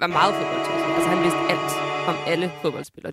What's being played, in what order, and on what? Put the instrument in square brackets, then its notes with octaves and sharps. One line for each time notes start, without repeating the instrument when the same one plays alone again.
[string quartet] D3 G#4 [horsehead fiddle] E4 [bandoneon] F#4 D#5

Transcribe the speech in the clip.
var meget fodboldtosset. Altså han vidste alt om alle fodboldspillere.